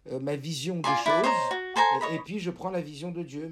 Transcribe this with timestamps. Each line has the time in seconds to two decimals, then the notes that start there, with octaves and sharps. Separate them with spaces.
0.84 F4 D5 G#5 C6
1.06 E4 B4 D5
1.24 C5 C#5 D#5 A#5
1.51 F#4
1.76 A4 C5 G#5 A#5
2.01 C#5 D#5 B5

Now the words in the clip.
ma vision des choses, et, puis je prends la vision de Dieu.